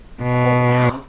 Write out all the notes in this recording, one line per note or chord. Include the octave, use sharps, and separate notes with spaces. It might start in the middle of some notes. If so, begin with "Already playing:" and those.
B2